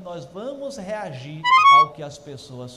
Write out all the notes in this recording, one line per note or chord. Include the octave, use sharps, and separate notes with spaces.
B5
C6
D#6
C#6